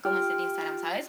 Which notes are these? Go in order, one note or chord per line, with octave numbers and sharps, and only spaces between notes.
F4 G4 G5 F6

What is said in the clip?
¿Cómo es el Instagram? ¿Sabes?